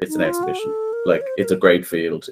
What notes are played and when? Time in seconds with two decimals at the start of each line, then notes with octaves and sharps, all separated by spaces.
0.08 D#4
0.25 F4
0.43 F#4
0.59 A4
0.93 A#4
1.21 C#5
1.27 C5
1.39 C5
1.44 A#4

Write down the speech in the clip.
It's an exhibition. Like it's a great field.